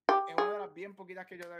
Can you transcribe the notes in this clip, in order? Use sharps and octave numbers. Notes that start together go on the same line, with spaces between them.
G4
G#4